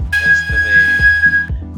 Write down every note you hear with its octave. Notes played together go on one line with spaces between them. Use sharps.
G#6